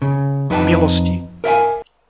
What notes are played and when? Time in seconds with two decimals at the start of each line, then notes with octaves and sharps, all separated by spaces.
0.02 C#3
0.50 F2 D#4 B4 G5 A5
1.44 A#4 E5 F5 G#5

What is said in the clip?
milosti.